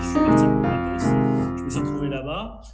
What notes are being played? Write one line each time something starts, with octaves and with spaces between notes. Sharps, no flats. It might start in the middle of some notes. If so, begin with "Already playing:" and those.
Already playing: F2
D#4
C3 D#3 G#3
F2 F4
C3 D#3 G#3
F2
D3 G3